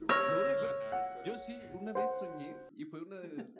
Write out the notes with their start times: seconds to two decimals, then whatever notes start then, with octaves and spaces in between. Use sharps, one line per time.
0.09 C#5 E6 F6 A#6
0.92 F#5
1.95 C5 F#5